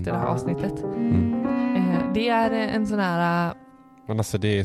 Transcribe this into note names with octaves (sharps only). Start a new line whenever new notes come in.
A#2
B2
C3
C#3
D#3
G3
A#3
C4
B3 C#4
C#4
C4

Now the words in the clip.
Mm. det här avsnittet. Mm. Eh, det är en sån här, eh, Men alltså det är